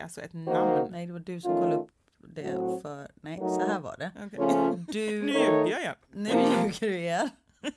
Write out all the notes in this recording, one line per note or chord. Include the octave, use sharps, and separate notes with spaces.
D#3 A#3 D#4 F#4 C5
D#3 A3 C#4 F4
A2 F#3 C4 F#4
F#3 A3 D#4 F#4 A#4
C#3 F3 A3 C#4 F4
D#3 A3 D#4 A4 C#5
C3 F3 A#3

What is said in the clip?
alltså ett namn. Nej, det var du som kollade upp det för, nej, så här var det. Okej. Du, Nu ljuger jag igen. Nu ljuger du igen.